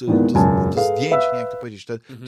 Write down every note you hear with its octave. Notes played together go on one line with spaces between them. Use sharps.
E2 A#2 D#3 G#3 B3
E1 C#2 F#2 G#5 A5
G#4 A4 B4 F5
B4 E5 F5 E6